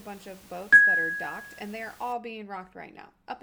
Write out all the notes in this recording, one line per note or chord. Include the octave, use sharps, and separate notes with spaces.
G#6